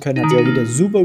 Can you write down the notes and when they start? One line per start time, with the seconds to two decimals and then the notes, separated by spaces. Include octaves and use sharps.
0.16 D#4
0.23 D#3
0.31 F#4
0.38 D#4
0.46 A#3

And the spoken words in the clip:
können, hat sich auch wieder super